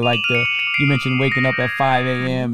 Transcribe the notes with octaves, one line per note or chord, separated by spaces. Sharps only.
D6 D#7 F7
E7 F#7
F6 D#7 F7
C#7 D#7
D6 C#7 D#7
C#7 D#7
D6
C7 D7
D#6
D#6
D#6 A#6
A#6
G6
G#6
D#6
D#6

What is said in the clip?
Like the you mentioned waking up at five a.m.